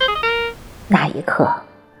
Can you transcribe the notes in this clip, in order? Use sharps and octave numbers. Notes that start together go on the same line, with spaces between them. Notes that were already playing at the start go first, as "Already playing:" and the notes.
C5
G#4
D#5
A#4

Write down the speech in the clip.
那一刻，